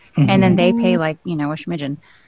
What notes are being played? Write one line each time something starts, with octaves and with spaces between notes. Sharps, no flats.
G3
A#3
G3
A#3